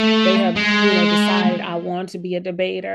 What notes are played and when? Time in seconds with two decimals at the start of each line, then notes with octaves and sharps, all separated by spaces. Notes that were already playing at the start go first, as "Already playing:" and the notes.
Already playing: A3
0.56 G#3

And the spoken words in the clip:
They have, you know, decided I want to be a debater.